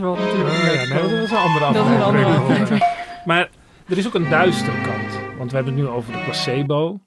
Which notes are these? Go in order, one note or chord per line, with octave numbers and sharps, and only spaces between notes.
F3 G#3 D#4 E4 C5 D#5
F6 A6 A#6 C7
G#6
B4 A5 C6 C#6
B2 F3 B3 C4 F4 A4
F3 G#3
F5
G#2 C3 A#3 G4
A#3
D#3 F#3 D#4 F#4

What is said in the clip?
wat natuurlijk om daar ja, te nee, komen. dat was een andere Dat is aflevering. een andere aflevering. Maar er is ook een duistere kant. Want we hebben het nu over de placebo.